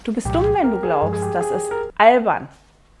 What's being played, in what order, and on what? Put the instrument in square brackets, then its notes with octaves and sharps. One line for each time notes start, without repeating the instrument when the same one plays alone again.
[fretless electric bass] C2 A#2 F3 G#3 [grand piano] G4
[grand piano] A#4
G#4
[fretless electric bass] G2 F3 G#3 [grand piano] G#4
[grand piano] G#4
G4
G#4
A#4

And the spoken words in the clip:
Du bist dumm, wenn du glaubst. Das ist albern.